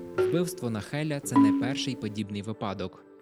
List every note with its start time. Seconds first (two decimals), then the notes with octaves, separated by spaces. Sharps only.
0.18 F#4
1.36 C#4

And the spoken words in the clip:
Вбивство Нахеля це не перший подібний випадок.